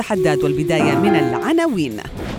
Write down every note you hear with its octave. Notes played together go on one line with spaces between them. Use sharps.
F#4
F4
G2 A#2 G3 E4
F4 G#4 G5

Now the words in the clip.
حداد والبداية من العناوين.